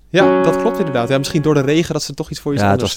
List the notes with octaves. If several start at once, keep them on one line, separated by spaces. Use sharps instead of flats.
F#3 C#4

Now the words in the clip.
Ja, dat klopt inderdaad. Ja, misschien door de regen dat ze toch iets voor iets Ja, het anders...